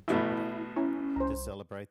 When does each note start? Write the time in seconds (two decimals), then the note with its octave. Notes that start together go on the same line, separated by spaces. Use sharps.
0.08 A1 B2 A3 E4
0.76 C#4 E4 A#5
1.16 C2 C5 A#5